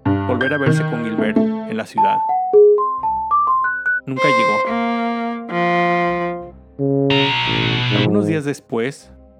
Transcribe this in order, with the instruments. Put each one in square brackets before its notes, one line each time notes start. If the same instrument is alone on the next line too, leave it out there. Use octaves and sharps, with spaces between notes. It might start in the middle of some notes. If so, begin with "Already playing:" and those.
[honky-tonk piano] G2
G6
D#3
A3
A3
[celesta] A5
F#5
G#4
C6
A5
D6
C6
F#6
F#6
[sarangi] C5
A#3
F3
[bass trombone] C#3
[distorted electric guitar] B2 A#5
[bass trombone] A1
G#2